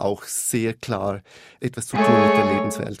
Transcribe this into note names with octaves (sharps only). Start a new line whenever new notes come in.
G#3 A3 G#4 C#5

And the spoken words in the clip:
auch sehr klar etwas zu tun mit der Lebenswelt